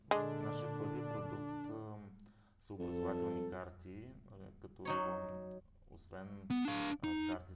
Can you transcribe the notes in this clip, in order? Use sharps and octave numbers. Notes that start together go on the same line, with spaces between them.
A#2 D3 G#3 D4
F2 A4
F#3 D#4 C#5
B3
D4 F5
D#4